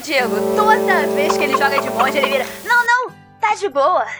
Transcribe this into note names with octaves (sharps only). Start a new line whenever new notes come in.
A2 G3 A3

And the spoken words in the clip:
Diego, toda vez que ele joga de monge, ele vira. Não, não, tá de boa.